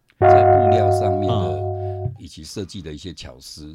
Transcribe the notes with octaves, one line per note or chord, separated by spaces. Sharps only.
G2 F#4 D#5 F5 F#5